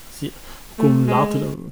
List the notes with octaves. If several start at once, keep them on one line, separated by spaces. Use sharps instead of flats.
A3
G#3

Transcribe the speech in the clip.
we komen later,